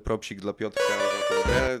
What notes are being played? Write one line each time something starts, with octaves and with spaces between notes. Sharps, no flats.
B4 C#5
D5
A#4
C2 B4